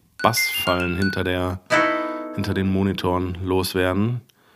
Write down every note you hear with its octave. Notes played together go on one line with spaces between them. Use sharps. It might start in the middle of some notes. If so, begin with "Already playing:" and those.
F#6
C7
F7
F6
E7
F#6
B3 D#4 E4 F#4 A4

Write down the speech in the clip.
Bassfallen hinter, der, hinter den Monitoren loswerden.